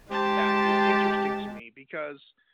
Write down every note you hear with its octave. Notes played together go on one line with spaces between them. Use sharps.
G#3 G4 C5 A5